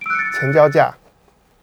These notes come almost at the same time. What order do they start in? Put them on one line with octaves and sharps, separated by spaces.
D7 E6 F#6 C#7 A6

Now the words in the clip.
成交价